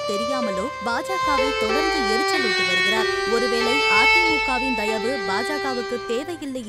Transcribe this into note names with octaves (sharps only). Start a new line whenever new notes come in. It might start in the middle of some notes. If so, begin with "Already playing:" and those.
Already playing: D5
C5
C5
A4
G4
F#4
G4
A4
A4
G4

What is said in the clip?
தெரியாமலோ பாஜகவை தொடர்ந்து எரிச்சலூட்டி வருகிறார். ஒருவேளை அதிமுகவின் தயவு பாஜகவுக்கு தேவையில்லை